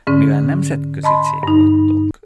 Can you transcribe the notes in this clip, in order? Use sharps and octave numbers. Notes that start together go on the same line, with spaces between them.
G#2 D3 C#4
D#5 A5 B5 C6
G2 D#4